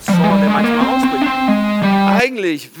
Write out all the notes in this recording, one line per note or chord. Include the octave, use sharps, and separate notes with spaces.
G3
F3
G#3
G3
G#3
G#3
A#3
C4
C4
D4
C4
G#3
G3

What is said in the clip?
Zorn, der manchmal ausbricht. Eigentlich